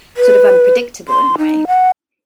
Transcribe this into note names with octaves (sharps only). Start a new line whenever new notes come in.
B4
C6
D#4
F#5